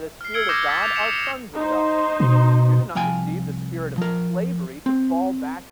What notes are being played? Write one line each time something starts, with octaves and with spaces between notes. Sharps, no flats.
F6 C7
E6 F6 G#6 C#7 D7 G7
D6 D#6 G6 G#6 A#6
A6 B6
D6 G6 A6 F7
G6 C#7 E7 F7
D#4 C5
B2
C2 F3 F5 G5 G#5
F3 A#4
C4